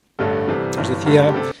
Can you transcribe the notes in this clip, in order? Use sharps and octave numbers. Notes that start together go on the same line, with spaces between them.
A1 G2 D3 A3 A4
C2 C3 E3 G3
G1 G2 E3
G1 G2 D3 A3
G4
C3 A4